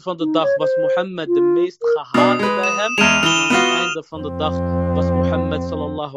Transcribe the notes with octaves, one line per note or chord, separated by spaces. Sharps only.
D#4
C#5
C5
F4
A#4
B2 D4 D#6
G#3 B4
E7
E2 G#3 F6 D#7 F7
E3 F7 G7
B3 F4 F#4
F2 C4